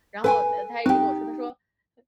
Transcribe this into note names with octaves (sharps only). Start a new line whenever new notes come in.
A4 B4 G5 G#5
C4 D#4 G4 G5